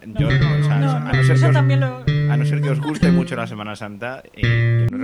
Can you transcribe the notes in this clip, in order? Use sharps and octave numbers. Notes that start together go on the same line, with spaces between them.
D3
C3
D3
C3
D3
F3
A#2